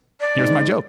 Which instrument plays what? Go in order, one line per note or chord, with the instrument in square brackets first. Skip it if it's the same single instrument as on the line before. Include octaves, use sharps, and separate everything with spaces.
[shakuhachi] D5
[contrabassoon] G#2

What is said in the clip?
Here's my joke.